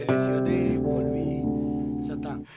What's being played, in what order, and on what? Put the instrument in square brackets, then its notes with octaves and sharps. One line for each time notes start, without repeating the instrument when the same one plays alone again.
[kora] C3 [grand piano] G3
[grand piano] G3
D2
D2
D3
D3
D3
D2